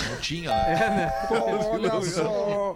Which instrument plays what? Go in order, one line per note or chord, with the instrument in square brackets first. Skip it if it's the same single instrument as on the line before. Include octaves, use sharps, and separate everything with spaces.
[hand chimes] E5 G5